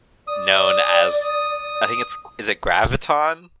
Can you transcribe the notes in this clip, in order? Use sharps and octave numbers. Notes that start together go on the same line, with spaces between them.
D5 D#6